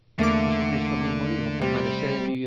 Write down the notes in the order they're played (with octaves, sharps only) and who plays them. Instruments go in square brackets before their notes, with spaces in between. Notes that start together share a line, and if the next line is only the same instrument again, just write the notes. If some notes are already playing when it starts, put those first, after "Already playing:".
[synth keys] E2 A#3 D6 [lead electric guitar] D3 [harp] A3
[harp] C3 [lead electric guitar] G3